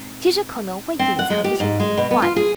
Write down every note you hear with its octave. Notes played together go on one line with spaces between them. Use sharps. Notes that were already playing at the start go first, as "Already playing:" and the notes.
C4
F#5
G#3
G4
G#2
G#3
B2
B3
F4
G#4